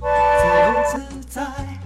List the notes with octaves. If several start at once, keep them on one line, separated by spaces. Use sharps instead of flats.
B4 D5 A5 C#6